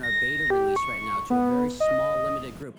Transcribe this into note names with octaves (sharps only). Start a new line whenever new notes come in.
A#6
G4
C#6
B3
D#5